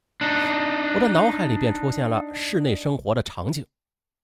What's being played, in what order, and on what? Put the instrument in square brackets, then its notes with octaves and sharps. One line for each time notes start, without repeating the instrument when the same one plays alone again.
[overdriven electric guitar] D4 D#4